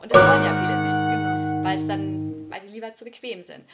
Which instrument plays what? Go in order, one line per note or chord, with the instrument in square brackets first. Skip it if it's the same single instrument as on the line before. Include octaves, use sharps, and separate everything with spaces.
[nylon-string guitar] G#2 D#3 [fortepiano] A#4 D6 F#6 [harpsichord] C#5 [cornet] F#5